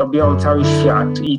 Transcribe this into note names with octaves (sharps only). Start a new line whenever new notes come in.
F#2
D3 E4
B3